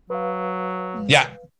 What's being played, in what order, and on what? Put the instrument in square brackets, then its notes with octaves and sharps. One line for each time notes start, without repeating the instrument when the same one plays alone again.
[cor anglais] F#3 [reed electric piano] B4 F5